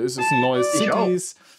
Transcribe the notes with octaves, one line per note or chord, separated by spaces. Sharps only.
A5
D5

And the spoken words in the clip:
es ist ein neues Cities